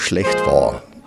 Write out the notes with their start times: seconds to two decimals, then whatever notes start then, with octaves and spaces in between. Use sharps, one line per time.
0.23 A#2 F3 G#3 G#4 C5